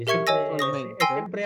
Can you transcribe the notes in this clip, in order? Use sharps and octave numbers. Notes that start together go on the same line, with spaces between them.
G4 A#4 E5 C#6 G#6 C#7
C#5 D#5 G#5 E6 A#6
C5 C#6 D#6 A#6
G5 G#5 C6 E6 A#6 C7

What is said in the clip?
è sempre, è sempre